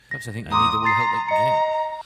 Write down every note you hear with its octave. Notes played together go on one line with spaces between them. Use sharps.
A#6
A#5 C6 D6 D#6
A#5 C6 A6 C7
D#5 A#5 C#7